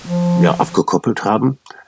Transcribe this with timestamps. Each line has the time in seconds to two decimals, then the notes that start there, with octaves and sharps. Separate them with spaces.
0.06 F3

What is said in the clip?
ja, abgekoppelt haben,